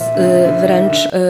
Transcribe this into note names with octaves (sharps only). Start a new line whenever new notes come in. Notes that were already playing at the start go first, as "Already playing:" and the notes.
Already playing: A#2 E5
D3
C#3
D3
D#3
D3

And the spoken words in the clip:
wręcz